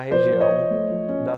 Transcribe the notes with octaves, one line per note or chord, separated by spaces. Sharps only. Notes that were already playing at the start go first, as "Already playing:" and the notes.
F3 C5 D5
F3
C#5 D#5
F3
A3
F3
C#4